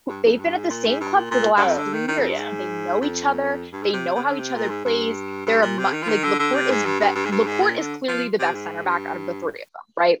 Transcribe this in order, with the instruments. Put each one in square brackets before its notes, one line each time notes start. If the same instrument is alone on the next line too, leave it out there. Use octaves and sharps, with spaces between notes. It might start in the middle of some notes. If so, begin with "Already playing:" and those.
[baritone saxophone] G2
F2
G2
G#2
A#2
G#2
G2
A#2
A#2
G2
F2
D3
D#3
D#3
F2
G2
G#2
F2
G2
G#2
C3
C3
D3
C3
A#2
G#2
G2
G2
A#2
C3
D#3
F3
D#3
D3
D3
C3
G#2
G2
G2
G2
G#2
G2
G#2
A#2
D3
F3
C3
G#2
G2